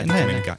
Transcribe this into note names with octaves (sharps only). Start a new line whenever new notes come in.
B4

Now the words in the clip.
Αντικειμενικά.